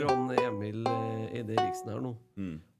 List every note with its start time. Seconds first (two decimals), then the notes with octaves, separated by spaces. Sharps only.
0.09 G4
0.38 B4
0.86 C4
1.58 F#4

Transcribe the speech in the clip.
fra han Emil eh, Eide Eriksen her nå. Mm.